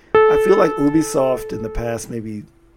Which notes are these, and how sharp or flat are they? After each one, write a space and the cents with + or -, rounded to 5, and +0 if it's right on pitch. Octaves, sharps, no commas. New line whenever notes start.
A4 -20